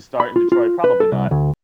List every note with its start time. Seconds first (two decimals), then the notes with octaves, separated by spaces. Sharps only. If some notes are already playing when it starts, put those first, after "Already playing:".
0.20 B5
0.36 F4
0.52 F4
0.84 B4
1.00 A4
1.12 C2
1.31 D2